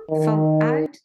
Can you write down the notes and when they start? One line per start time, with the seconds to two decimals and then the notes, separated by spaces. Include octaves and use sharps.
0.10 D#3